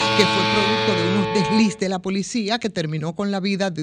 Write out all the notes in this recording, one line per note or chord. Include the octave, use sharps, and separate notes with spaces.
A4 C#5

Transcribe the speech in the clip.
que fue producto de unos desliz de la policía que terminó con la vida de